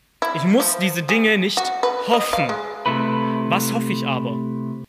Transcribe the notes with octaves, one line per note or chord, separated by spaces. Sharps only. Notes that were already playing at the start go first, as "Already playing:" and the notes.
E4
F3
G#4
F#4
B4
D#5
F5
G#3
C3 A3 E4 B4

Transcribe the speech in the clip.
Ich muss diese Dinge nicht hoffen. Was hoffe ich aber?